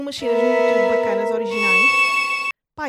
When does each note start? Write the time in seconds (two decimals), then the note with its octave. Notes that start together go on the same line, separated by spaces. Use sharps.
0.24 B3 A#4 E5
1.54 C#6 E7